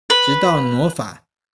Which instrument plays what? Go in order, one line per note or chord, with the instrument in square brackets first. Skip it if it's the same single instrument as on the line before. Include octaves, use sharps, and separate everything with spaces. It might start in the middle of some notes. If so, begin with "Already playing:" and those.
[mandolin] B4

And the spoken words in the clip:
直到挪法，